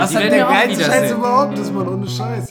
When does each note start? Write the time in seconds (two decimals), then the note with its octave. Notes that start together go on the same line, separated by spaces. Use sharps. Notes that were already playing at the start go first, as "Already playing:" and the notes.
Already playing: F5
0.15 D4
0.28 D5
0.43 B3
0.69 C#4 C#5
0.90 D5
0.97 G#3
1.24 G#3
1.31 F#5
1.51 C#4
1.80 B2
2.07 B2
2.20 F#5